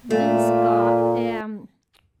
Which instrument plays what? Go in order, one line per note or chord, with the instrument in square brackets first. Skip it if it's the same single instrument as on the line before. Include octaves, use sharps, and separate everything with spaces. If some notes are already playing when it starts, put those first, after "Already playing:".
[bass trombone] A#2 [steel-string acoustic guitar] A3